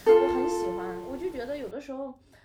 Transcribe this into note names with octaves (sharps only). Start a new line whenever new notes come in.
F4 A4